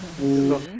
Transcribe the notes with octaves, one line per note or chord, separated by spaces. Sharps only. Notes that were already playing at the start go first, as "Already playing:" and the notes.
C#3